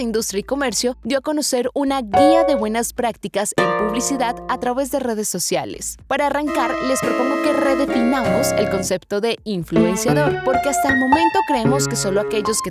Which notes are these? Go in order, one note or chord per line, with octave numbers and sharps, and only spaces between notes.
C#5 F#5
F3 A#4 D5 F5
E4 D#5 E5 C6
A3 C#4 E4
G#3 D#4 G4 C#5 F5
G2 C3 E3 D#5
A3
D3
F#4
F5
A#6
A5
C#3
C6